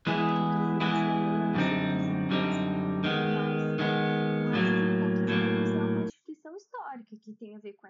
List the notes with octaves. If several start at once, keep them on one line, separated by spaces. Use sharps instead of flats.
E3 G#3 B3 E4 G#4
E3 G#3 B3 E4 G#4
F#2 D3 G3 C4 D#4
F#2 D3 G3 C4 D#4
D#3 G#3 B3
D#3 G#3 B3
A2 F#3 A#3
A2 F#3 A#3